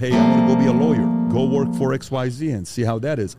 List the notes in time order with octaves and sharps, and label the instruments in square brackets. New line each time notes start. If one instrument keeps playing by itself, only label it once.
[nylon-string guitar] F3 G3 A3 A#3 C4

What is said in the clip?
Hey, I want to go be a lawyer. Go work for XYZ and see how that is.